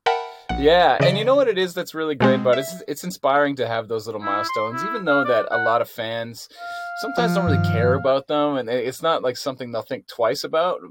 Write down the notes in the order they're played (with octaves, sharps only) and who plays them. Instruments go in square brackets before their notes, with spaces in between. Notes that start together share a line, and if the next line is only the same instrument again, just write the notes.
[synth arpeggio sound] A#4 E5 F#5 G5 A5 B5
A#1 F#5
C#3 E3 D5 D#5 D7
B2 G#3 C4
E5
[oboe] E4
C6
E4
F5
D5
F#5
[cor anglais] F5
[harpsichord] F3
[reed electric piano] G2 D#3